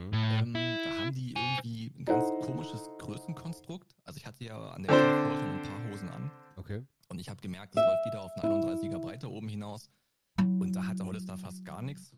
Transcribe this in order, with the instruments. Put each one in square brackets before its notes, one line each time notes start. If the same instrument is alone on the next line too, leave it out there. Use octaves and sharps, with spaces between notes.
[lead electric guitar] A2
E4
C5 G#5
[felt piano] D#4 E4 A4 C5 F#5
[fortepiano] D3 C4 D4 C5
[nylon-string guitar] E5
E4
[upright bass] F#3 E4